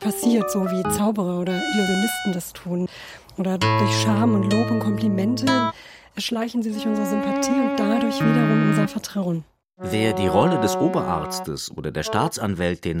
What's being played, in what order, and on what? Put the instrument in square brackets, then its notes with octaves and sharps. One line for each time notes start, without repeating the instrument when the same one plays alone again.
[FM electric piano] G4
A3 D4 E4 F#4
F#4 D5 D#6
E5
D#2 G#2 G#4 D#6 F#6
[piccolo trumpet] F#5
[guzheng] A2
D#5
E4
[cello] C#4
[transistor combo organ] D#3
[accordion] F#3
A3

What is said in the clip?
passiert, so wie Zauberer oder Illusionisten das tun. Oder durch Scham und Lob und Komplimente erschleichen sie sich unsere Sympathie und dadurch wiederum unser Vertrauen. Wer die Rolle des Oberarztes oder der Staatsanwältin